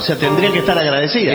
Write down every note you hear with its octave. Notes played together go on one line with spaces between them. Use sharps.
C#3 G3 A#3 G4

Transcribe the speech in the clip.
sea, tendría que estar agradecida.